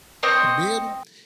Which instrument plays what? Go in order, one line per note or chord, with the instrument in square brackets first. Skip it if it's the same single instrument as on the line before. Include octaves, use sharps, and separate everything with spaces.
[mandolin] C4 D#5 C#6